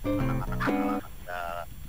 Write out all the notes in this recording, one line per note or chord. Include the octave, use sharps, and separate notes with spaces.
G#2 D4 C5
A2 C3 C4
B1
G#3 B3 C#4 D4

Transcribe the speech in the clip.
Anak-anak sekarang ada